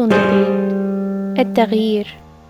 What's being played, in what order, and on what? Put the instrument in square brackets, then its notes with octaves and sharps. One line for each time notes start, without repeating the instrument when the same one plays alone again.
[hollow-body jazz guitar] G3 G#4 C5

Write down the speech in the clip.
جديد. التغيير.